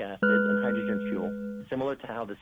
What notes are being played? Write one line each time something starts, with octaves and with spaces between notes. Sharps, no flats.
G#3 B4 F6 F#6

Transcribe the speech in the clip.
acid and hydrogen fuel, similar to how the